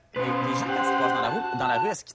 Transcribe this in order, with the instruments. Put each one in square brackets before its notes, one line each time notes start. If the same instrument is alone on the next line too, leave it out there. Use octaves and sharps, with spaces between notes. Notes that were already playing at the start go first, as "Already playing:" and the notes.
[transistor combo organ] B2 C5 [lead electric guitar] C#4 B4
[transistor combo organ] G4 C5 F#5
[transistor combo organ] F#4 [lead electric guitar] A5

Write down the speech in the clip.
mais les gens, quand ils te croisent dans la rue, dans la rue est-ce qu'ils